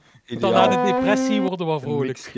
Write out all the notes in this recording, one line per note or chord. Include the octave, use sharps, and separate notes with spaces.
B3
C4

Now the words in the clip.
dan na de depressie worden we vrolijk.